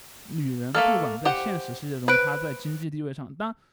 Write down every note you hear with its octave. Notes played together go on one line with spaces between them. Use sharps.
A3 A#3 A4 F5 F6
G4 C5 F#5
B4 C5 F#6 D7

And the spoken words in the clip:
女人不管在现实世界中，她在经济地位上，当